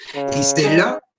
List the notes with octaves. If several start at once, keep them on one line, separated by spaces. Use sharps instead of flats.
C#3
G3 D#4 G#4